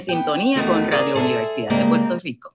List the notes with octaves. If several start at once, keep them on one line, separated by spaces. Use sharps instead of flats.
B3 G5
E2 D#3 A3 F#4
G#4 A#4 D5
G#4 A4 C5 E5
C#3 G3 G#3 A#3 C4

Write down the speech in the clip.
sintonía con Radio Universidad de Puerto Rico.